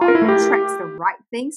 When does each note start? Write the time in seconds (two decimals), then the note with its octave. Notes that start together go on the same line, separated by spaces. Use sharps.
0.01 F4
0.08 A#4
0.15 E4
0.22 A3
0.28 G4